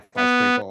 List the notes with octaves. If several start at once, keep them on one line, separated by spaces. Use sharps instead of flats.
B3